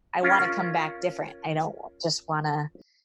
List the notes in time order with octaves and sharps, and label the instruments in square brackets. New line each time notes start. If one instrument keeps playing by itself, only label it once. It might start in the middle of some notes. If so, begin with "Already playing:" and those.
[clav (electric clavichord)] C#4 F4 A#4